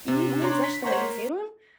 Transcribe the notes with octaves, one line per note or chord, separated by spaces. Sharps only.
C3
D4 C#5 A#5 C6
B6
C5 C#5 F#5 A#5 C6 C#6
A#3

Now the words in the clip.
И мы их, значит, анализируем.